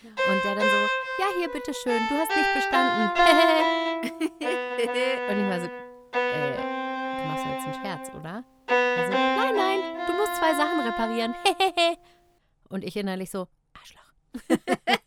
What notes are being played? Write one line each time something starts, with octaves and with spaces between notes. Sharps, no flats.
C5
C5
C5
B4
A4
G4
F4
F4
E4
B3
B3
B3
C4
B3
C4
E4
F4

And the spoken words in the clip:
Und der dann so, ja, hier, bitteschön, du hast nicht bestanden. und ich war so, äh, du machst doch jetzt einen Scherz, oder? Der so, nein, nein, du musst zwei Sachen reparieren. und ich innerlich so, Arschloch.